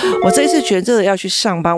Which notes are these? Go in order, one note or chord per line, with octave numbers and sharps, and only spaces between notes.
F#4
A4
F5